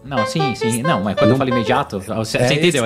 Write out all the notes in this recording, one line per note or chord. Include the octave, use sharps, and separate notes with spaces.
C5
G4
A4
C5
D5
C5
A4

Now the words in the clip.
Não, sim, sim. Não, mas quando não, eu falo imediato, você, é entendeu?